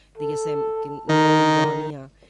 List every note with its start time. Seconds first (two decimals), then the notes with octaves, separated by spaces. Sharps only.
0.18 A4
1.09 D#3 A#4